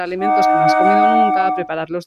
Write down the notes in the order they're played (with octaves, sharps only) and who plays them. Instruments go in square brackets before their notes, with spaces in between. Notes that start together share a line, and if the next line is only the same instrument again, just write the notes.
[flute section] D#4 F#5 D6